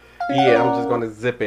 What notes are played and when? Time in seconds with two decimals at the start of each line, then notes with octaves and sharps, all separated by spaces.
0.20 F5
0.29 C#4
0.38 F#5
0.47 D5
0.56 A#4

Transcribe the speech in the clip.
Yeah, I'm just gonna zip it.